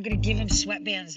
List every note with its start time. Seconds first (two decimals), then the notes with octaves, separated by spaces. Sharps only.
0.11 G#1
0.50 D4 D#4